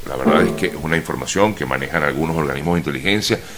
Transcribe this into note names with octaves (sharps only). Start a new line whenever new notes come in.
D#3 A3 A#3 F4 G4 C#5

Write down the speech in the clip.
La verdad es que es una información que manejan algunos organismos de inteligencia